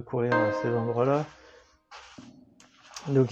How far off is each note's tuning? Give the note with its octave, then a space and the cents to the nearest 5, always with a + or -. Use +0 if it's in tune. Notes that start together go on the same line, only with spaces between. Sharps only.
D#4 +0 C5 +0